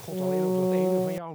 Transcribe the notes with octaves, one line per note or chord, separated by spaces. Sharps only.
F#3